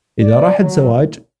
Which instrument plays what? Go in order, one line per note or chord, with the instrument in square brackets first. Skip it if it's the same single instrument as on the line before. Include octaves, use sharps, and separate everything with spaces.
[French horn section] D5
F#3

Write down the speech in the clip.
إذا راحت زواج